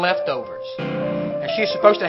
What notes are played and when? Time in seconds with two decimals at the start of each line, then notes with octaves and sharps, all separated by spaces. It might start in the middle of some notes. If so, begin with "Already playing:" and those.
0.08 D5
0.26 C5
0.43 C5
0.79 D2 D3 F3 G#3 C4 B4
0.90 C5
1.01 D5
1.12 D5
1.31 D5
1.48 E5
1.59 D5
1.70 C5
1.83 F4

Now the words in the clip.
leftovers. And she's supposed to